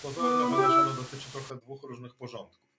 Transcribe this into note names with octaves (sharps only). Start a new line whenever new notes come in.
B3 D6
B5
E4
G4 D6
E4 E6